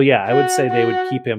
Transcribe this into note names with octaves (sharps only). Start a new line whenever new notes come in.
F#4
F#4